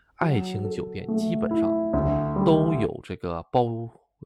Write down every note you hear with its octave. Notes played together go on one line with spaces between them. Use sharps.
F#3
A4
A3
E4
D2
G3